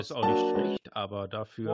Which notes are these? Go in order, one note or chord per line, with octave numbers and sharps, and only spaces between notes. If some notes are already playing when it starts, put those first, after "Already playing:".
F#3 A#3 D4 F#4 A5
G#3 C#4 F#4 B4